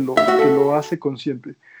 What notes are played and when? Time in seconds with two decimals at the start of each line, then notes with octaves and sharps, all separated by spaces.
0.17 E5
0.28 F#4
0.39 A4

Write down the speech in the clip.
lo, te lo hace consciente.